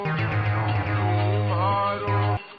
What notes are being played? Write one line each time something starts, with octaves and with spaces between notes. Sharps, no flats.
D#3
A2
G#2
G#2
A2
G#2
G2
G#2
G#2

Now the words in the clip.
तू मारो